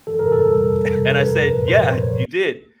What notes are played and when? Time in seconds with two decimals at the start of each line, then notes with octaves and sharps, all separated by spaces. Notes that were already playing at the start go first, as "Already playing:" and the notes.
0.07 E3 A4
0.19 C3 A#4
0.32 A4
0.38 G3
0.52 C3
0.67 G3
0.82 G3
0.97 C3
1.12 C3
1.19 B4
1.28 F3 A#4
1.42 A#2
1.48 B4
1.58 F3
1.68 C5
1.73 F3
1.87 A#2 C#5
2.03 F3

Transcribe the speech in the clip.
And I said, Yeah, you did.